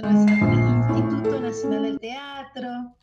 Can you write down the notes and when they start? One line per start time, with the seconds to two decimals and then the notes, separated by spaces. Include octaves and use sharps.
0.03 G#3
0.28 C7
0.41 A#1
0.89 A2
1.24 A4
1.63 C#4